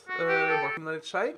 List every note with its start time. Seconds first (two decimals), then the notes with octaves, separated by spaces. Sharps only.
0.09 F#4
0.28 G4
0.49 A4